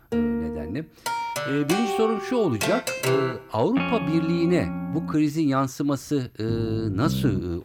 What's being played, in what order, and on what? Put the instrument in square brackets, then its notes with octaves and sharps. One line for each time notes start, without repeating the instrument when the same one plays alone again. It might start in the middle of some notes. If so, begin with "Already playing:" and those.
[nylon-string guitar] A#3
[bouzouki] A#4
D3
F#4 G4
F3 A3
C5
C3 E3
[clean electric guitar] F2 C#4
[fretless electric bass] G#1
C2